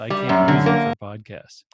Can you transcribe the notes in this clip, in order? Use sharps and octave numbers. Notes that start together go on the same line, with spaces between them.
G3
F#2
D3
A#3